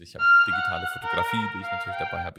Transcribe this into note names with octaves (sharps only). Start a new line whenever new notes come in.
F6
F#5
A#4
F5
G5